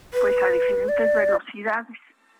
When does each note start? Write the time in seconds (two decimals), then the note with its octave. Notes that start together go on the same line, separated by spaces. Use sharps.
0.14 B4
0.89 D5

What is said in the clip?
pues a diferentes velocidades